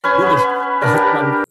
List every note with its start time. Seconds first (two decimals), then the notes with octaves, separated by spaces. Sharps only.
0.04 C#4 B4 G#5
0.22 B3 B4
0.81 D4 A#4 B4
0.93 G4